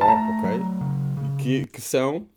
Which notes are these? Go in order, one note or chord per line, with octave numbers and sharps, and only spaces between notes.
A5
A3 A#5
F#3
C#3
C#3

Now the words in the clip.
Oh, ok. E que, que são?